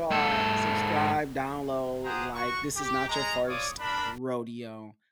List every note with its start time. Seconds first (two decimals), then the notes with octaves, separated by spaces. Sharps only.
0.11 G#2 A4
2.04 G4 G#4 C5 F#5 A#5 D#6
2.35 F#4 C#6
2.76 G4
3.09 G#3 A#5
3.47 F4 C#5 D5 D6 D#6
3.79 D4 A#4 B5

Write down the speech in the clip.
uh subscribe, download, like. This is not your first rodeo.